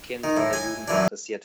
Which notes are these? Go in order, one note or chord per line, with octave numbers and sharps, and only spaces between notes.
D#3
A2
G#5
F#2 E3 D4